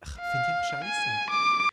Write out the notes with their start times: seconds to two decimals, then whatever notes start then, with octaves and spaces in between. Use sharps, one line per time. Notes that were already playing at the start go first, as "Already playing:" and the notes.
0.20 F5
0.84 G#5
1.31 D6